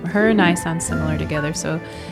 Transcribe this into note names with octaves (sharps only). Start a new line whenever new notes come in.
D#4 F#4 G4 A4
G3 A3 C#4 D#4 E4
A5
F2 A#3 E5 F6
C#6 F#6